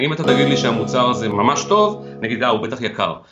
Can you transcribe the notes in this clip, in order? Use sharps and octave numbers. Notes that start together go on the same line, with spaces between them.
C#2 B3